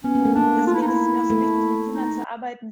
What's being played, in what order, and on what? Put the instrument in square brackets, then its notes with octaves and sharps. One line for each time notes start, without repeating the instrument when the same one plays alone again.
[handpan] B3 [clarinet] C#4
[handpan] A#3
A3
[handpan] A#3 [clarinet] D4
[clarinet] F4
E4
D#4
E4
[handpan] A3
[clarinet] D#4